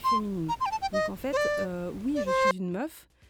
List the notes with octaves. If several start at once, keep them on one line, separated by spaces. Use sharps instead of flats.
C6
A#5
C6
G5
A5
G5
D#5
C5
D5
D5
C5